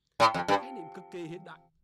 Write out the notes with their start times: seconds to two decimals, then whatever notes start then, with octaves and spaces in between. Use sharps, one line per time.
0.20 A2
0.34 F2
0.48 G2